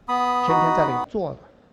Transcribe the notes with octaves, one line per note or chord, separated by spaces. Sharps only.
B3 B5 D#6
D#4 F#4
B3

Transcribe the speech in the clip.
天天在那里做的，